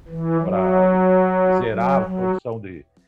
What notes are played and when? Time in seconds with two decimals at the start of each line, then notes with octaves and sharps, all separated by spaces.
0.08 E3
0.41 F#3
1.70 F#3
2.02 F#3